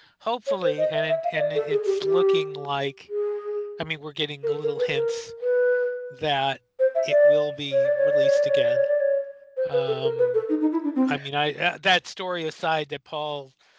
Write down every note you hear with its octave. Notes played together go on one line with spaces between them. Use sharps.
C#5
C5
D#5
E5
E5
F5
D#5
D5
A4
G#4
G4
G4
G#4
A#4
A4
A#4
B4
A#4
B4
C5
E5
D5
C#5
D5
C#5
D5
C#5
D5
C#5
D5
C#5
D5
C#5
C5
B4
A4
A#4
B4
A4
D#4
D#4
E4
D4
C4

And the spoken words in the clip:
hopefully, and it, and it's looking like, I mean, we're getting a little hints that it will be released again. Um, I mean, I uh, that story aside, that Paul